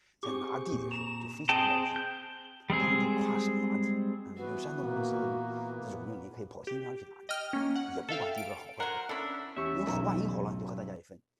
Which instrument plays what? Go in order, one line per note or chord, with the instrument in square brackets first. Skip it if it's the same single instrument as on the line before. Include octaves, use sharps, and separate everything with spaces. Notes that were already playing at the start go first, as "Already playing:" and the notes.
[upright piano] C4 G#4 [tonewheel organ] G4 C#6
[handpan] A#2
[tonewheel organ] A#5 [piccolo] E7
[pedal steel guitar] C4 G#4 D#5 G5 A5
G6
G3 G#3 C4 G#4
[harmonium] E3 B3 [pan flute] F#4
[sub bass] A#2 [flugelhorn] A#3
[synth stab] G4
D#5 G5 F6
A#3 C#4
F#5
A4 E5 F5 G5
D7
[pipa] F#3 A#4 [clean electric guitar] C5 F#5
[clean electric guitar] C#4 D4 E4 [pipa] A4 B5
[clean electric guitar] E2 E5 [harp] C#4 G4 C#6
[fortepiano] B1 A#5